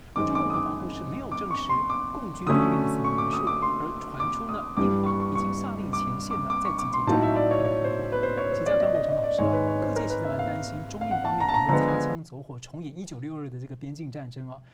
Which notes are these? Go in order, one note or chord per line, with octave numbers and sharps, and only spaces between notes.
F#2 D#3 G#3 C4 D6
D6
D#6
D6
D6
C#6
C6
D6
D3 F#3 A3 C#4 D#6
C#6
D6
D#6
D6
C6
D6
D#6
G2 E3 G3 D6
C#6
C#6
C#6
D6
D6
D6
C#6
D6
C6
A2 F#3 A#3 D#4 A5
E5
D5
C#5
C#5
C5
B4
C5
C#5
C5
D5
D#5
D#5
D#5
D5
G#2 D#3 G#3 C#5
B4
C#5
C5
A#4
B4
E5
F5
F5
F#5
A5
A#5
A5
A#5
D3 F3 G#3 B3 A#5
G#5